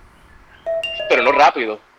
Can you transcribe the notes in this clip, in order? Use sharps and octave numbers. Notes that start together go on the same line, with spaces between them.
E5
F7
D#5
D7
B5